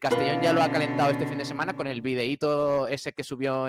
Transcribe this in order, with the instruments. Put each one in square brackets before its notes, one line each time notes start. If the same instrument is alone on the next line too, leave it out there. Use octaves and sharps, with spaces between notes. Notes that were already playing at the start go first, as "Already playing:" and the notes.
[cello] B2 D3 [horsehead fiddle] C#4 [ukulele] F4 B4